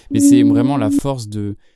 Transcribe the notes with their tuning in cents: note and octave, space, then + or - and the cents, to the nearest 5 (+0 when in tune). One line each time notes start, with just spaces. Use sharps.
C#4 +40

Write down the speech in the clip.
Mais c'est vraiment la force de